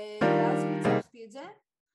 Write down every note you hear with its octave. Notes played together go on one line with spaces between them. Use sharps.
D#3 G3 D4 F4 A#4
C3 G3 A#3 D#4 G#4